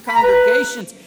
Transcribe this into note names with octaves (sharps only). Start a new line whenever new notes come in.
B5
A#5
B4